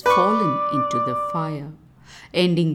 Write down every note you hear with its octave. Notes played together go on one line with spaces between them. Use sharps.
B4 D5 C#6